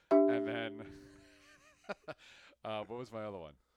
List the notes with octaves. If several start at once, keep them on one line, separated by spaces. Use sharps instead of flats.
D4 G4 E5